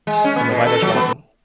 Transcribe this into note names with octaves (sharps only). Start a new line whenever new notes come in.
G#3
C#4
B3
B2
A4
F#3
B3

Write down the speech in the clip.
Können wir weiter schlafen.